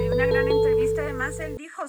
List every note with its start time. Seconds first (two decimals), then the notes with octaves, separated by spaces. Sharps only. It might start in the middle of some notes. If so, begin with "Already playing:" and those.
Already playing: G1 G2 E3 A4 B4
0.12 B4
0.31 A4
0.50 A4